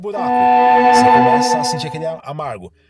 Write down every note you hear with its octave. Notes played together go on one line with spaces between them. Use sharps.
B3 A5